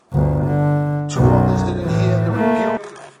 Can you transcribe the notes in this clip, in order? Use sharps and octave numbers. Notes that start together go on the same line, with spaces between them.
G1 D2
D3
B1 F#2
A2 E3
A3 A#3